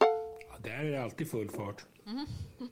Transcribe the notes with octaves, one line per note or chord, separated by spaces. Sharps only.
A4 F5 F#5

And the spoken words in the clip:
Ja, där är det alltid full fart. Mm.